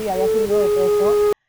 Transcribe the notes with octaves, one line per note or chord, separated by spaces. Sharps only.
A4
G#4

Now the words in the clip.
y había subido de peso